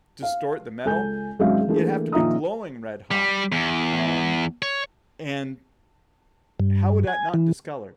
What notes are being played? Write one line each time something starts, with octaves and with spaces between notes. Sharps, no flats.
F5
C#2 A4 G#5 G6
G#1 F#3 G#3 C#4 E5 F5
E3 A3 A#3 D4 G#4
A#1 D#3 F4 E5 A#5 D#6
G3
E2
C#5
G2
G#5
E3